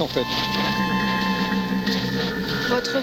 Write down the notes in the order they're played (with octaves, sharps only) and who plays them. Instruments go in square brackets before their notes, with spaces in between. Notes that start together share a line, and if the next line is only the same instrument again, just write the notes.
[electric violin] A5 C6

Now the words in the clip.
en fait. Votre